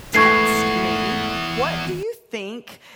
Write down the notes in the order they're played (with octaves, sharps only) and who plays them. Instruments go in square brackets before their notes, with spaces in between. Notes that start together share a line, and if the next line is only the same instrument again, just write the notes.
[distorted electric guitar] E2 [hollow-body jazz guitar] G#2 E3 A3 [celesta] C#6 G#6 C7